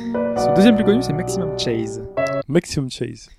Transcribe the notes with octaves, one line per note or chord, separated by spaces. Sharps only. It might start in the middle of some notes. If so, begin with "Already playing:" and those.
Already playing: B1 A#3
B4 D5
B1 D5 F#5
B1
G3
G3
C#3 C#5 E5